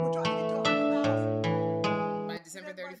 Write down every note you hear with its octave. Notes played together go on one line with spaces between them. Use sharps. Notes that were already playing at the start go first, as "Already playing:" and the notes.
Already playing: E3
A3
D4 E5
A2
E3
G#3